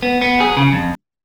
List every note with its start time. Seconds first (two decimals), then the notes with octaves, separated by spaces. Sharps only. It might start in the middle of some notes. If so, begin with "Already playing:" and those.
0.02 B3
0.21 B3
0.40 G#4
0.57 C#3
0.72 F2